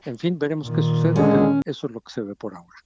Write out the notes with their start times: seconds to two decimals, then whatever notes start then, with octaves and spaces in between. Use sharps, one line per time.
0.65 A#2 D#3
1.16 D3 G#3 C#4 G#4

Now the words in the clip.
En fin, veremos qué sucede, pero eso es lo que se ve por ahora.